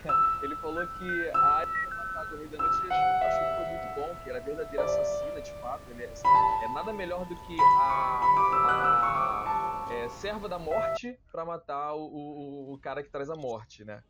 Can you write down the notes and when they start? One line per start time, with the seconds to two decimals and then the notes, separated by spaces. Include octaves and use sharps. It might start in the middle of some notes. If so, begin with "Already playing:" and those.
0.09 E6
1.34 E6
2.59 E6
2.90 F#5
3.21 E5
4.78 D5
6.25 B5
6.35 A5
7.59 B5
7.90 C#6
8.22 B5
8.37 D6
8.52 E6
8.69 F#6
8.84 E6
9.03 C#6
9.15 D6
9.46 A5
10.71 E5